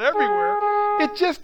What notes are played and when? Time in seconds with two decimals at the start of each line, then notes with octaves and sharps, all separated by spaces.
0.15 G#4
0.61 G#4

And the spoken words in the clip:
everywhere. It just